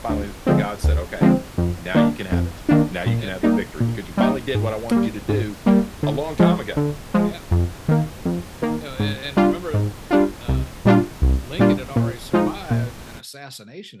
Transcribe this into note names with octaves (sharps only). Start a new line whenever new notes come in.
D2
D3 F3 G#3 C4
D2
D3 F3 G#3 C4
F2
D#3 A#3 D4
F2
D#3 A#3 D4
A#2
G3 A#3 D#4
A#2
G3 A#3 D#4
G#2
G3 A#3
G#2
G3 A#3
D3
F3 G#3
D3
F3 G#3
F2
D#3 A#3
F2
D#3 A#3
G#2
G3 D4 F4
G#2
G3 D4 F4
C2
A#2 G3 D4 F4
C2
A#2 G3 D4 F4
A#2
F3 G#3 D#4
A#2